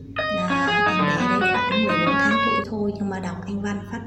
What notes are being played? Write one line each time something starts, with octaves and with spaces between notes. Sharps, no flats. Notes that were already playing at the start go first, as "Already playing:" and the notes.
D#5
C#4
G#4
D#4
D3
B3
F#4
B4
C5
D#4
C#4
C#5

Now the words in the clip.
là em bé đấy khoảng 14 tháng tuổi thôi, nhưng mà đọc anh văn phát